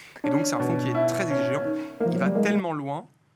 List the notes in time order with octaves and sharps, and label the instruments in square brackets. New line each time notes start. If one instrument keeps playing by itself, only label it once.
[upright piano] C#4 [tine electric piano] D4
[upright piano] B2
E4
C#4
D#3
A#3
[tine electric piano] F3
F#3
G3
[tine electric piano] G#3 [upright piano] A#3